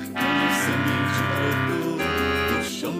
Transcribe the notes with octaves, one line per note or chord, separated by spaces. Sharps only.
G3 A3 B3 C#4
G2 C3
E2 G#4 C#5 G5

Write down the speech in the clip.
uma semente brotou. No chão